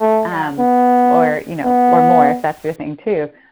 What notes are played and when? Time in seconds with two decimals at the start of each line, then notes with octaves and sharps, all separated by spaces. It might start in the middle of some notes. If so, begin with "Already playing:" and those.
Already playing: A3
0.59 B3
1.64 B3